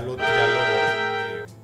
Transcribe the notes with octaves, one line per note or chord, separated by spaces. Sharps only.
G#4 A#4 E5 G5